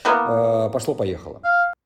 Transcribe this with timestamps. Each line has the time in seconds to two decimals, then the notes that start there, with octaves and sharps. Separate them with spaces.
0.05 E3 A#3 B3
1.44 F5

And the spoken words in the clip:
э, пошло-поехало.